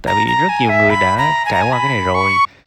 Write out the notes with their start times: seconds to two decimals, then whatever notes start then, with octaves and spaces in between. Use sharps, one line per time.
0.07 A#5
0.27 A#5
0.49 G#5
0.69 E5
0.90 B5
1.18 A#5
1.46 G#5
1.53 A#5
1.61 G#5
1.73 B5
2.15 C#6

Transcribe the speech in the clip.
Tại vì rất nhiều người đã trải qua cái này rồi.